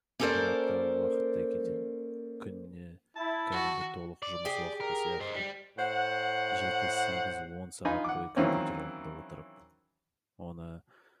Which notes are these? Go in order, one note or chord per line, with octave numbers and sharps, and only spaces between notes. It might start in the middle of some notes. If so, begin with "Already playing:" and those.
A#3 C#4 A4 A#4 C5 D5
E4 A5
F#4
D5
G4 G#4
A#4
C5 D#5
G3
A2 C5 F#5
D#4 F4 B4 G#5
F#5 D6
D#3 E3 F#3 A#3 C4 C#4